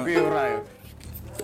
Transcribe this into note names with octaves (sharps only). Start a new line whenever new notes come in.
F4 G#4 A4 D#7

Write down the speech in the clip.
tapi ora ya.